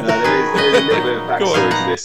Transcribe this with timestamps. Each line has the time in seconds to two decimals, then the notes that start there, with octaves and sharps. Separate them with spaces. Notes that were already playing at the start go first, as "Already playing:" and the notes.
Already playing: D#3 F#3 C#4
0.09 F#4 A#4
0.24 D#3 F#3 C#4 G#4 B4
0.57 B4 D#5
0.74 D#5 F#5
0.90 A#2 F#3 B3 D#4
1.54 A#2 F#3 B3 D#4 F5 G#5
1.71 F#5 A#5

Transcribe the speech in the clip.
No, there is there is a little bit of backstory to this.